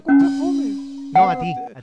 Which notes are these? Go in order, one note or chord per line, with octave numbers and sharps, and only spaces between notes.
C#4
F#5